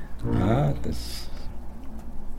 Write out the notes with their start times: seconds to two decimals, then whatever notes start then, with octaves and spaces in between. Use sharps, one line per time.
0.22 A#1 A#2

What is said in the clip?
Hát ez...